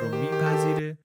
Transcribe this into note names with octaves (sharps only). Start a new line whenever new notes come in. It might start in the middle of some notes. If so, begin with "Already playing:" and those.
Already playing: D#3 C5
G4
G4
A4
G4